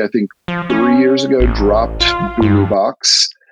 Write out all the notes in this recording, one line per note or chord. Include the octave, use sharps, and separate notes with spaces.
F3
C#4
A1
F4
G2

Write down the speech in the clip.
i think three years ago dropped bulu box